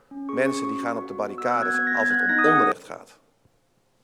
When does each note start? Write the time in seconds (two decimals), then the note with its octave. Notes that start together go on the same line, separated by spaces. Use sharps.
0.11 C#4
0.29 G#4 C#6
0.46 C#4 C#6
0.65 F#4 C#6
0.83 F#4
1.02 F#4
1.20 B3
1.38 F#4 E6
1.50 F#6
1.56 B3
1.62 G#6
1.74 B3 G#6
1.87 A#6
1.92 B3
1.99 G#6
2.10 B3 F#6
2.20 G#6
2.29 D#4 A#6
2.39 D#6
2.46 G#4 F#5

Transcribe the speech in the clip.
mensen die gaan op de barricades als het om onrecht gaat.